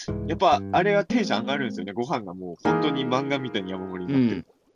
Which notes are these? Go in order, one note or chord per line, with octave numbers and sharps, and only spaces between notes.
C2 G#2 E3 G#3
G2
E3
G#3 A#3 C4
E3 G#3 A#3 D#4 G#4 A#4